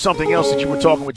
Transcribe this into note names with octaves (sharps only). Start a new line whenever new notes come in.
A#4
G#4
C#4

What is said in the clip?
something else that you were talking with